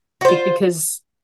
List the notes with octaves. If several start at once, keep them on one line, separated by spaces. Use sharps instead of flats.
F4 F#4 C5